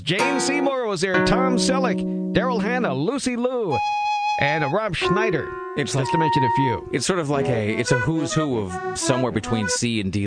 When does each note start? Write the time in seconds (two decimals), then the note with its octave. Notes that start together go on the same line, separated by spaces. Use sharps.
0.19 F3 B3 C#4 A#4
1.14 F#3 D#4
3.70 G#5
5.01 F4 F#4
6.04 A#5
7.29 E2
7.66 A3
7.85 B4
8.13 E3
8.30 D#5
8.46 F2
8.68 F#4
9.01 E4
9.24 D#2
9.42 B3
9.61 B4